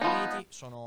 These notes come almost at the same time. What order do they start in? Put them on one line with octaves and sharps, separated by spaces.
D#4 F3 B3